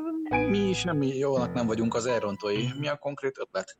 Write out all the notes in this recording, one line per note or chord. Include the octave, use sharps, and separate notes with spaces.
A1 B3 G#5 D7
F1 F3
B5
C3 F#7